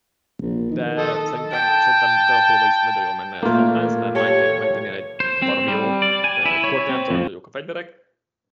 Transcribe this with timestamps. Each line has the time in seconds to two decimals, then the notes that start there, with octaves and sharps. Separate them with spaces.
0.42 A#1
0.70 D#3
0.98 A4 D#5
1.48 G5 A5
3.43 A#2 A3 A#3 F4
4.15 G4 A4 C#5
5.20 C5
5.42 C4
5.68 G3
6.02 D5
6.24 G#5
6.45 E4
6.64 C#5
6.89 C4
7.10 F2